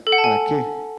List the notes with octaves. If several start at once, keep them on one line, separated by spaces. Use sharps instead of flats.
A4
F#5
A5
G#5